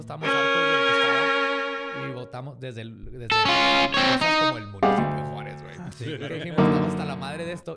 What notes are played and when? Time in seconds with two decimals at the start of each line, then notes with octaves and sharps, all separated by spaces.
0.23 C#4 A#4
3.32 A4
3.45 C#4 F4
3.94 C4 C#5
4.21 D#4
4.83 G3 G4 G#4 F5 F#5
4.98 D2
6.58 F#2 D3 A#3 D#4